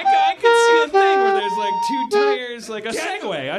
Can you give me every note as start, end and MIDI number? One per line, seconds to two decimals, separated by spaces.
0.05 0.29 79
0.43 0.83 70
0.93 1.39 67
1.41 2.04 82
2.11 2.32 68